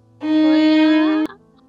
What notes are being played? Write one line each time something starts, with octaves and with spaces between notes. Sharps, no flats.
D#4